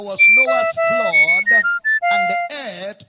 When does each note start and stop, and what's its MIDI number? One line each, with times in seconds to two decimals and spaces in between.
0.19 0.45 98
0.47 0.70 76
0.77 1.10 76
1.13 1.26 97
1.27 1.42 97
1.46 1.61 94
1.64 1.77 89
1.85 1.97 93
2.02 2.46 77